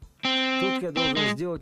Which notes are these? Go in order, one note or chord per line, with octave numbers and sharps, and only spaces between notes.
C4
C4
G#3